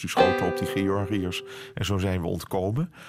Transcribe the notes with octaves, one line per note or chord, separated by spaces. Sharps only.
B3 G4 C5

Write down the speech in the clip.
Die schoten op die Georgiërs. En zo zijn we ontkomen.